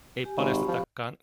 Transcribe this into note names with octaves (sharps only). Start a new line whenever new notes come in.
G4 G#5
G#1 G4 B5 C#6
F3